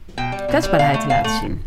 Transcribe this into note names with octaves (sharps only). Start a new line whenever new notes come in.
B2 G5
G3
B2
G3
B2 F5
A3
B2 F5
A3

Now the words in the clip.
kwetsbaarheid te laten zien.